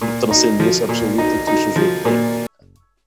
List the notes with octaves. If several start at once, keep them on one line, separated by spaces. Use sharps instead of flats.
A#2
D#4
F3
A#2
D#4
D#4
F3
A#2